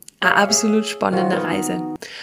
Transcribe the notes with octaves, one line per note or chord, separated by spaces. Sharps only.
G4 C#5 E5 F5
G#4 E5
D#3 F3 F#4
B3 D#4 F#4 A#4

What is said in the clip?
eine absolut spannende Reise.